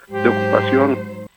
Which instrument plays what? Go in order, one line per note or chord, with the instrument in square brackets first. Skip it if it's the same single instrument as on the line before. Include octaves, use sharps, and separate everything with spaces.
[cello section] G#2 F#3 C5 [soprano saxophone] G4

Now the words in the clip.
de ocupación,